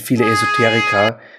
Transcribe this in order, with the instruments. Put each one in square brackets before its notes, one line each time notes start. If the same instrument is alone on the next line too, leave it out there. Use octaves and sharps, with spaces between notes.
[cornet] G#4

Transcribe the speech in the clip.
viele Esoteriker